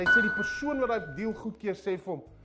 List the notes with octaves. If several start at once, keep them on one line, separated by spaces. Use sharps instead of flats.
F#6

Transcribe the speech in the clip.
hy sê die persoon wat daai deal goedkeur sê vir hom,